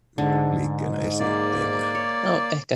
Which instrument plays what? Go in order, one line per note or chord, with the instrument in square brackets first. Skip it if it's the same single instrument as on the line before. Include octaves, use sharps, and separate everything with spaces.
[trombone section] G#2 [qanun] D3
[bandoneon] A#3 D5
[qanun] C#5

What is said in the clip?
niinku liikkeenä esiin teemoja? No ehkä